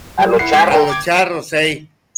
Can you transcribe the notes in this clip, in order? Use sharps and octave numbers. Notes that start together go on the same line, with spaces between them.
F#3 G3
E4 F#5 C7
G#3 D6 B6
G5 A#5
D6 G#6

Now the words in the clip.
a los a Charros. los charros, ey.